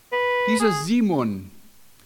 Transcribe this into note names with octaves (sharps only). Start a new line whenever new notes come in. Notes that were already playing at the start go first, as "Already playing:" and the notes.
B4
G#4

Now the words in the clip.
dieser Simon,